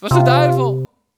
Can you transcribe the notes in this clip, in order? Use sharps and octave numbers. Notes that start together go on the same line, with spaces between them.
C3 F4